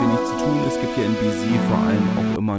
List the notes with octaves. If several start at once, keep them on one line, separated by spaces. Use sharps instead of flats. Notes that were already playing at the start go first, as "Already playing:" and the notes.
Already playing: B3 C#4 E4 B4
A2 F#3 A3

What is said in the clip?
wenig zu tun. Es gibt ja in BC vor allem auch immer